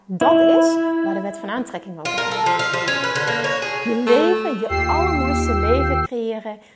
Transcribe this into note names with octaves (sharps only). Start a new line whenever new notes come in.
E4
F4
A#4
A4
F3
F5
F3
C#4
B4
D3
A#3
C#5
G#4
A3
D#2 F4 G4 G5 E6 C7